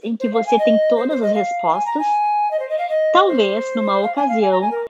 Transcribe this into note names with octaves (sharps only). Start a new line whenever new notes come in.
C5
F5
G#5
D#5
C5
C5
D#5
F5
G#5
A#5
G#5
D#5
C5
D#5
F5
D#5
C5
F5
G#5
F5
G#5
A#5
G#5
A#4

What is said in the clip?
em que você tem todas as respostas. Talvez numa ocasião